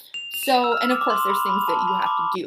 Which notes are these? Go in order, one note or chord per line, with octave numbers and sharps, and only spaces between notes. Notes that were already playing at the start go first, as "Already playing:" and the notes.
F7
F7
E7
E6
F6
D6
D6
C6
B5
B5
A5
B5
D6